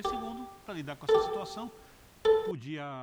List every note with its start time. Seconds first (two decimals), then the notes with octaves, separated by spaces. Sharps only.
0.05 G4
1.09 A4
1.15 G4
2.25 A4